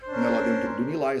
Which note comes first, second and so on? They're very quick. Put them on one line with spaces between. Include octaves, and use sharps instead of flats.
C5 D4 C#4 A#4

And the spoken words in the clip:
né, lá dentro do Nilai.